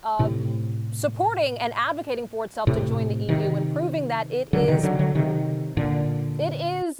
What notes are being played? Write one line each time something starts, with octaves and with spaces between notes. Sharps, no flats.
A2 C3
A2 C3
C3 D#3
D3 F#3
C3 D#3
D3 F#3
D3 F#3
C3 D#3
A#2 D3